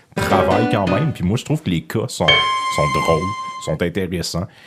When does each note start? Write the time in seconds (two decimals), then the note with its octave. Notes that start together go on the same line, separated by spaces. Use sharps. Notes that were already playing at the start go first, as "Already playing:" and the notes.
0.18 G3
0.30 C#2 F#3 G3 C#4
0.51 B3 D4 B4
0.87 B2 B3 D4 D#5
2.28 C6 C#7 G7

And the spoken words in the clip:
travaillent quand même. Puis moi, je trouve que les cas sont, sont drôles, sont intéressants.